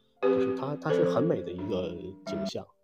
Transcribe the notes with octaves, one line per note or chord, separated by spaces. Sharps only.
F3 C4 G4 B4
F3 C4 A4 C5
E3 G3 D4
E3 G3 D4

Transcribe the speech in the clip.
就是它它是很美的一个景象。